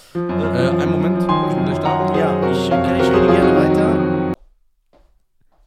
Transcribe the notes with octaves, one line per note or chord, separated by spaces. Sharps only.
F3
F#2
F#2
F3
F3
F#2
F#2
F3
D#3 G#5 C6
F#3
F#2
F#2
D#3 F#5 A#5
F#3
F#2 G#4 C5
F#2
C3 F#4 A#4
F#3
F2 C#5 F5
F2
C3 F#4 A#4
F#3 G#4 C5
F2 F4 G#4
F2 D#4 F#4
D#3
F#3
F2
F2
D#3